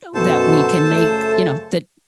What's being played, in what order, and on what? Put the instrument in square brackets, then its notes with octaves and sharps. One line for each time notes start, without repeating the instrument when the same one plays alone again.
[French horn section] F#2 B2 [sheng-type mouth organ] A4 C5 A5
[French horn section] F#2 C#3 A3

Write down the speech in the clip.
that we can make. You know that